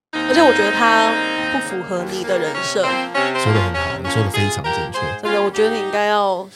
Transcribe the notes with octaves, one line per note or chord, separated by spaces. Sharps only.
D#2 C4 D#4
C#3 G3 A#3
D#2
C#3 G3 A#3
D#2
C#3 G3 A#3
D#2
C#3 G3 A#3
D#4
C3 C#4
F3 A#3 C4
C3 C#4
C4
F3 A#3
C#4 F4
C3 C#4
F3 A#3 C#4
C3 F4 G#4
F3 A#3 G4 A#4
G#2 G#4 C5
G3 A#3 C#4 F4
G#2 D#4 G4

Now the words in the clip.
而且我觉得他不符合你的人设。说的很好，你说的非常正确。真的，我觉得你应该要。